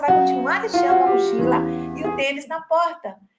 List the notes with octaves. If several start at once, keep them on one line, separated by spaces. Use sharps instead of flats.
F#2 C#3 F#3 F#4
F4
F#4
G4
E2 C#3 E3
G#4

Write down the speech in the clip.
vai continuar deixando a mochila e o tênis na porta.